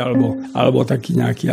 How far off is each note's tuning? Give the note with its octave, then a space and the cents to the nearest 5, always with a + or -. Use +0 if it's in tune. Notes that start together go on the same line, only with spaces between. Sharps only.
C4 +25